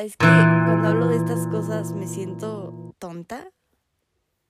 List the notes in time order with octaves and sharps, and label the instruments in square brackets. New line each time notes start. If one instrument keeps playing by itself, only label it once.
[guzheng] A#2 E3